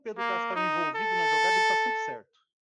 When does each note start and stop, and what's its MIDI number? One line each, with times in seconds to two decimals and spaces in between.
0.18 0.52 58
0.55 0.89 63
0.96 2.14 69